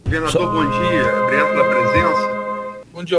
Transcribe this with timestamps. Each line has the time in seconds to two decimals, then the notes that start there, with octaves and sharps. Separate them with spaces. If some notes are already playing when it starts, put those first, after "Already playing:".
0.36 G#3
0.71 C5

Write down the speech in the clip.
Governador, bom dia. Obrigado pela presença. Bom dia.